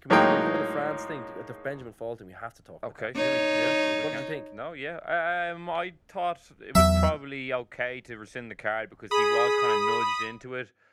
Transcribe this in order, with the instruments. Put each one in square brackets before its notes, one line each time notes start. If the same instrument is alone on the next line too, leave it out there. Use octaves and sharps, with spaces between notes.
[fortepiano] A2 F#3 G#3 A#3 D#4 G5
[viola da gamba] D#4 C#5
[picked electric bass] E2 F#3 [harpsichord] E5
[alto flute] G#4 [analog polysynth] B5 D#6